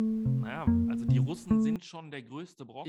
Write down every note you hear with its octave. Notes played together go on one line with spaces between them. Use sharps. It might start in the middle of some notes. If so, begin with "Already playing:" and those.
Already playing: A3
C3
F2 A#3
C3
A3